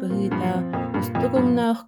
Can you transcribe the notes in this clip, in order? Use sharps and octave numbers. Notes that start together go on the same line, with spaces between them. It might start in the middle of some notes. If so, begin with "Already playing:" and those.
Already playing: C4
A#2
G2 F3
C4
F2 A#2
G2 A#2
F2 A#2
G2 F3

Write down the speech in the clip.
быгыта, кусту көңнөх